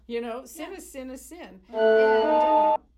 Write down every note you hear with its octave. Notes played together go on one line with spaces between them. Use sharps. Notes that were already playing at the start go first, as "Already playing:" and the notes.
A3 F#6
D#4 A5